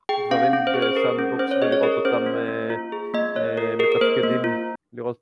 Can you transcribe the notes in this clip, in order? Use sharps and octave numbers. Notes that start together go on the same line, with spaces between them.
G#4 G5
C#4 F5
C#4
C5
G#4
C5
G#4 A#4
C#4
C#4 C5
C#5
G#4 D#5
C#5
G#4 A#4
C#4 C5
A#3
A#3
F4
G#4
A#3 D#5
A#3 C#5
F4 A#4
G#4 A#4
A#4
A#3 C5
A#3
F4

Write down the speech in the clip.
דברים בסאנדבוקס ולראות אותם אה, אה, מתפקדים, לראות